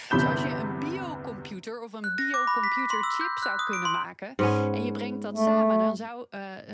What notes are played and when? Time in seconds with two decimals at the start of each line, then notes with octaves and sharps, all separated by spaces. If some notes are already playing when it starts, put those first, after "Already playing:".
0.10 G1 E2 C3 B5 G6 E7
2.04 F#6
2.18 A#6
2.34 D6
2.47 B5
2.63 B6
2.90 C6
3.03 E6
3.21 G6
3.43 F#6
3.59 D#6
3.73 D7
3.85 C6
4.39 G#2 B3 C#4
5.34 A3